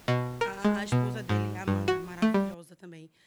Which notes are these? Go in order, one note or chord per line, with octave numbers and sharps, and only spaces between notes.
B2
A#4
G#3
B2
G#2
G2
F#4
A3
G3